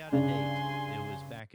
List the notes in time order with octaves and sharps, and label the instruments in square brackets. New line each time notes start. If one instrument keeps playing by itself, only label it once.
[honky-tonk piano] G2 C#3 D4 [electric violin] G#5 C6